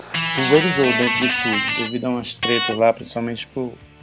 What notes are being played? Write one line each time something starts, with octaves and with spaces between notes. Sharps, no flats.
E3
F#3
G3
F#3
A3
B3
A3
A3
B3
C4
D4
F#4